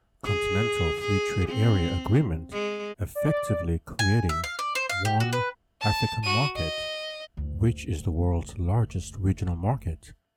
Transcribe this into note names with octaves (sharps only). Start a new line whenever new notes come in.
G#4
G#4
C4
G#3
D5
G#5
E5
F5
D5
C5
F5
G4
F#4
B4
A5
F#4 D#7
D#5
F#1 D2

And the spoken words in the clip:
Continental Free Trade Area Agreement, effectively creating one African market, which is the world's largest regional market